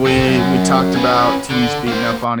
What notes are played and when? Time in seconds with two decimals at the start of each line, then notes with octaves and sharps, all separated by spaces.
0.06 C4 A4
0.27 F#2
0.94 C#4 B4
1.51 D3
1.88 A#3 C5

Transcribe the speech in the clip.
we we talked about teams beating up on